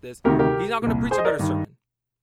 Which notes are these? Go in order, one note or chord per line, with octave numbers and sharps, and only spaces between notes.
D2 C3 D#3 G4 A#4
G4 A#4
C2 A#2
G#4 C5
D#5
A#4 D5
G2 D#3